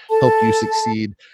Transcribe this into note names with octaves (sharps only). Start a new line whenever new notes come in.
A4 A5